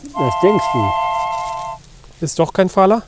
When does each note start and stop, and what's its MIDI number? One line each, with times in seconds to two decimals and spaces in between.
0.15 1.73 76
0.15 1.73 77
0.15 1.73 81
0.15 1.73 84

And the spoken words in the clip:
das denkst du? Ist doch kein Fahler?